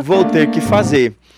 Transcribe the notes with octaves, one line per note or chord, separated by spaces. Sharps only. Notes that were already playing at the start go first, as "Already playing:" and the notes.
A3 A#3 D4
G#2 C3